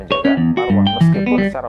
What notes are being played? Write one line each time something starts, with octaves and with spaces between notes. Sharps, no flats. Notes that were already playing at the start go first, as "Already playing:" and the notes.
C#5
C#4
E2
F#4
G2
G5
E3
G3
B3
G3